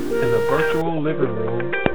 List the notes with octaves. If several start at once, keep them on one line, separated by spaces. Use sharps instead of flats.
A#4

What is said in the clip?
in the virtual living room